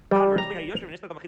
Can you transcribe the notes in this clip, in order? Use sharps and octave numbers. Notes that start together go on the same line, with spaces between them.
G3
A#5